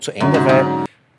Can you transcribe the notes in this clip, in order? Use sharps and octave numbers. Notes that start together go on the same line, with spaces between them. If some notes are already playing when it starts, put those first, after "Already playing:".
F#2 D3 F#3 C#4
G#2
G#2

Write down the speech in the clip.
zu Ende, weil